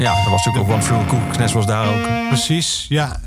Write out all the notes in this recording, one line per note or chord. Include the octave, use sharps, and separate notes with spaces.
F5 A#5
F2 C#3
A#3